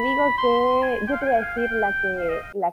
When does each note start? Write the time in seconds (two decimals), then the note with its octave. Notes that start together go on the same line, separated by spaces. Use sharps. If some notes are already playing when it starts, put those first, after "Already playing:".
Already playing: B5
0.38 C6
0.60 C6
0.83 G#5
1.08 G5
1.13 F5
1.22 G5
1.27 G#5
1.43 F5
1.58 G5
2.18 F5
2.29 D#5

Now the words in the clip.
digo que yo te voy a decir la que, la